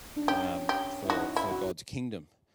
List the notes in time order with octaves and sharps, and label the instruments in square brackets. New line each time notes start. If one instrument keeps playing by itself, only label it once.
[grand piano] D4
[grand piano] C#4 [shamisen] G4
[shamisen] G4
[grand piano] E4
[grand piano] D#4 [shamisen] F#4
[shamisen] E4
[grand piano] F#4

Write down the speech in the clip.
um, for for God's kingdom.